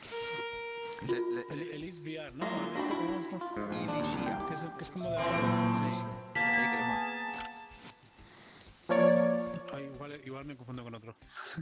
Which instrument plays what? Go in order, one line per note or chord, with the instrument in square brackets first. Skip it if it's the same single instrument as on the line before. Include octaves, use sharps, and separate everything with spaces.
[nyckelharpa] A#4
[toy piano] F4
[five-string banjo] F#3 G#3 A#3 E4 F4
D4 F#4 G4 B5
E4
[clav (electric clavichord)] F4
G#2
A#1
D4
D#2
C2
G5
G4
[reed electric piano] C#2 A#2 E5
[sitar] A2 E3 C4 [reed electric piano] C6
[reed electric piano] A#2 F#3
[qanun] A#3 [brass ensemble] B3 G#4 G#5 [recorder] A5 [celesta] B6
[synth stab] F3 A#3 C#5 D5